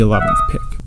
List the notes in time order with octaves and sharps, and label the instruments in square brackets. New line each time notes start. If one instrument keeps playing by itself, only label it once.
[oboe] F#5
E5
D#6